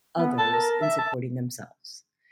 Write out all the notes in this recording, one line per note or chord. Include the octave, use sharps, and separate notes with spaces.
B3
A5
A#4
E5
A5